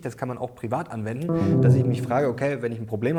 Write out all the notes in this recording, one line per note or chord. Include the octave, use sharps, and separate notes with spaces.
E3
G2
C3
B2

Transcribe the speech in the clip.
Das kann man auch privat anwenden, dass ich mich frage, okay, wenn ich ein Problem